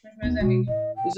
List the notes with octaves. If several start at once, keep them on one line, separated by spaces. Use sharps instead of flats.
D#2 B3 D#4
B2 G#3 F#4
A2 D#5
G5